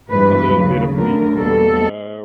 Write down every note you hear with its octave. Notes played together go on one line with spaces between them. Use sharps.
G2 E3 G#3 B4
D#2 C#3 F#3
F#2 D3 F#3 A3 A#4
E2 B2 G3 A#3 A4